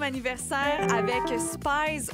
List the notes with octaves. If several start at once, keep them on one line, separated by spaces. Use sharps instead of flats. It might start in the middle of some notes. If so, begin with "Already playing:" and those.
C#4 D5
F3 G3 G4 G5
G#4
G4 A#5
E4